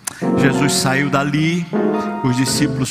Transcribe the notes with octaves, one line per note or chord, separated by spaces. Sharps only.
C#3 E3 F#3 A#3 C4
F#3 F5 A5
G#3 A3 B3 D#4 F4 F#4
F5 A#5 D#6
D#2 C3 A3 F#6